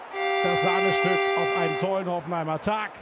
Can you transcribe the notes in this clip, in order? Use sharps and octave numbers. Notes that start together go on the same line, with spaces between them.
G4 F5